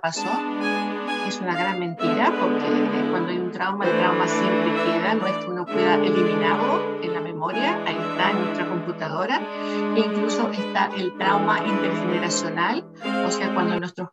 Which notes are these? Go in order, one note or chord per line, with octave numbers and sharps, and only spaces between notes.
G#3 B3 D4 A5
G#5
G#5
F5
D3 G#3 B3 E5
B4
D4
E4
E3 A3 D4 C5
D5
E5
D5
D3 G#3 D4 E5
D5
B4
A4
E3 G#3 D4 G#5
E5
G#3 D4
D5
B4
B4
E3 G#3 D4 A4
B4
C5
G#3 C4 F5